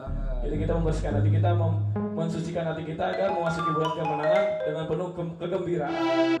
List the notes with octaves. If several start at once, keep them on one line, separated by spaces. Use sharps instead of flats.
D1
G1
G#2
G#3
E5
G#5
F6
D6
B5
G#5
D#5
C7
C5
E4